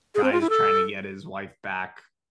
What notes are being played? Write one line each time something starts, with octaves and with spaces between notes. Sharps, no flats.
G#4
C4
F4
E4
A4